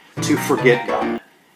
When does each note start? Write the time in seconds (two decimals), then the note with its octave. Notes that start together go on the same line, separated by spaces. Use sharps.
0.17 A#2 D3 E3
0.37 B1 G5 A#5
0.57 C#3 B4 D#5 A5
0.73 F5 G5 A#5
0.88 A4 B4 C#5 E5
1.01 A#3 D4 D#4 F4 D#5 G5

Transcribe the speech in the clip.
to forget God.